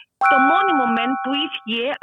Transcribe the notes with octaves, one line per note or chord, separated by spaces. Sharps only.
G5 C#6 E6 F#6 D7